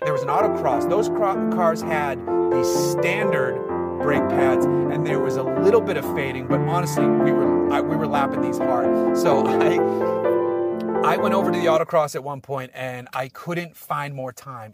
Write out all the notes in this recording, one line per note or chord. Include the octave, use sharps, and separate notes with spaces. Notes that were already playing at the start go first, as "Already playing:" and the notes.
C5
B4
A4
F2 E4 G4
D4 F4
E3
A3
F2
F2 F4 A4
A4 C5
D3 A4 C5
B4 D5
G3 A4 C5
F2
C4
D4
G2 C4 E4
F4
C4 E4
D3 C4
D4
G3 C4
E4
G2 D4
F2
D3
A3 D4 F4
C4 E4
F2 D4
D4
A2 D4
C4
F3 D4
C4 E4
F4
A3 C4 E4
C4 E4
A4
A2 E4 G4
G4
F4 A4
A2 G4 B4
A4 C5
F3 B4 D5
A3
A4
G4 B4
A2 A4 C5
D4 F4